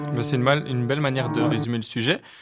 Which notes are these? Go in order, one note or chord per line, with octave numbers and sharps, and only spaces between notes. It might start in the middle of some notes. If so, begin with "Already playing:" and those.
Already playing: D3
E3
D#3
D3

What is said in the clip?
Mais C'est une, belle manière de Ouais. résumer le sujet.